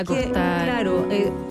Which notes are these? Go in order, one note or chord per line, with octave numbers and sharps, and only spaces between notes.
B3
B3
C#4
F#3
F#3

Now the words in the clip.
antes que- costar. claro, eh,